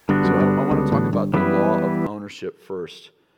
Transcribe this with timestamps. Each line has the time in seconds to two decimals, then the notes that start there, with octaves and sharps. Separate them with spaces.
0.09 G1 G2 D3 G3 B3 D4 F#4
0.25 F#2
0.40 G1 G2
0.71 C#2 C#3
0.92 A1 A2
1.13 G1 G2
1.33 F#2 E3 G3 B3 E4 B4